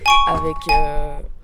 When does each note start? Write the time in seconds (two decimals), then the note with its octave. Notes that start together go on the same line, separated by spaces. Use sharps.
0.06 G#5 C#6 D7
0.69 G#5